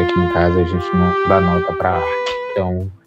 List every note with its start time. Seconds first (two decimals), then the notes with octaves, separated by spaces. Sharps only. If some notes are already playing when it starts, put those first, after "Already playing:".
Already playing: F4
0.77 G4
1.91 B4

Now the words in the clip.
aqui em casa a gente não dá nota para arte. Então,